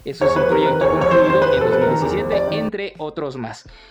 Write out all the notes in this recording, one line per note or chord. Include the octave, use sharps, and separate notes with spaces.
E2 C#5
F1 B4
C3 A#4
D#3 B4
E2 C#5
F1 C#5
C3 C5
D#3 C5
E2 B4
F1
A4
C3 B4
A#4
D#3
E2
F1
C3 D5
D#3